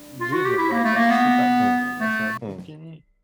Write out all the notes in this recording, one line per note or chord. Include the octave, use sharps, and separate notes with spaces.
F4
F#4
G4
E4
A#3
A3
A#3
B3
A3